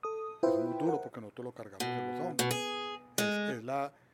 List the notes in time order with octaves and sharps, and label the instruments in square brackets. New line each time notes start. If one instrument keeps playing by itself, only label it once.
[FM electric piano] A4 D#6
E4 F4 B4 C5 E5 G5
A#4 F#5
[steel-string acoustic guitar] B2
B2
G#4
G#3